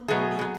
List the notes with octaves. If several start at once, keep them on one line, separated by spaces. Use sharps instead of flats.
B2 F#3 A3 G#4
B2 F#3